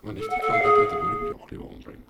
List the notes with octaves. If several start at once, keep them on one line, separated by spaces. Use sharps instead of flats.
A4
F#5
A4
F5
G#4